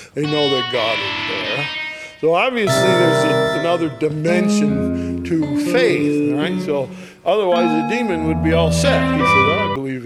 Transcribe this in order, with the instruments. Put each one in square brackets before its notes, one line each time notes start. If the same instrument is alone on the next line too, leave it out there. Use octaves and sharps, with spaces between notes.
[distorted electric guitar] F#4
D4 E4
D#4
[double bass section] C3 [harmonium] D#3 G3 A#4 [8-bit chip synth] E5 A6
[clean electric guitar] G#3
F2
D4
F3
D3
F#3
[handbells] A#3 G#5
[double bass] E2 E3
[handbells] D5
[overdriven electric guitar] C4
[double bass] G2 [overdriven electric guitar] B4 [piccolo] D6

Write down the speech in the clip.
they know that God is there. So obviously, there's a, another dimension to faith, all right? So otherwise, the demon would be all set. He says, oh, I believe